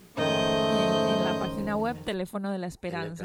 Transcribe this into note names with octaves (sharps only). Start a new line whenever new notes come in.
F2 G#2 D#3 A3 C#4 C5 D#5 G6